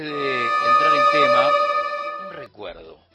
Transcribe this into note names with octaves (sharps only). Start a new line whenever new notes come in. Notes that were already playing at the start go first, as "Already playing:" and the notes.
D5 D#6